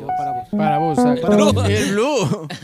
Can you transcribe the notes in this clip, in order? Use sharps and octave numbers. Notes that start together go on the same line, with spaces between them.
F#5
G#3
G5
B3
B4
G#3
G2